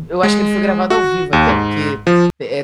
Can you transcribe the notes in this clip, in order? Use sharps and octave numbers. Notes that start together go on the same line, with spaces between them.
G#3
F#4
D#2
G#2
F3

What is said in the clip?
Eu acho que ele foi gravado ao vivo, até, porque é,